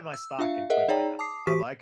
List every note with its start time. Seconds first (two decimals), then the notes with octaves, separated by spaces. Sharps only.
0.14 E6
0.39 D4 F4 E5 F5
0.70 G#4 A#4 D#5 E5 F#5
0.88 D#4 G#4 C#5 D5 G5 A#5
1.19 A5 D6 D#6 C7
1.47 E3 F#4 G4 C#6 B6